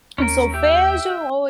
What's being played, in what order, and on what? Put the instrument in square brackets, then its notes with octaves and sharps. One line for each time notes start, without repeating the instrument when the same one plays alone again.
[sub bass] D#2 [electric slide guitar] C#4 A#4
[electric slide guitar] G4 [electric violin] E5 G5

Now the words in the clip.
um solfejo, ou